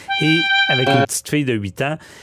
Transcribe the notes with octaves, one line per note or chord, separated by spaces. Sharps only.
G5
C#3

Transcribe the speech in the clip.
et avec une petite fille de 8 ans?